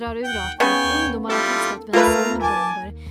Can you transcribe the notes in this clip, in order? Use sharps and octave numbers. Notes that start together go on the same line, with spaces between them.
F#5 G5
C#3 B3 C#5 G5 G#5
G3 E4 F4 A4
A3 A#3 F4 A#4 B4 F5 A#5
G#5 A5 D6